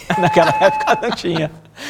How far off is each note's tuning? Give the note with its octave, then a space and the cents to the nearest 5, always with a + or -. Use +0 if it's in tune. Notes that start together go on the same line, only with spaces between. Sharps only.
A5 -35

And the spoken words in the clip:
Naquela época não tinha.